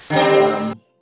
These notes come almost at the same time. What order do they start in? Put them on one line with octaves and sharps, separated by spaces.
D3 G3 C4